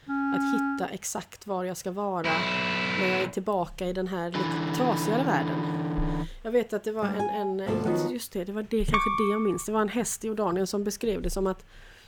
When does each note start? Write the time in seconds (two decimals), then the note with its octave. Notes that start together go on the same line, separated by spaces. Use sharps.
0.09 C#4
2.25 B1 E4
4.35 D3 E3
7.02 G3
7.19 G#5
7.66 D2 G2 B2 F3 A3 A5
7.85 D#3 F3 F#3 B3
8.94 C#6 D6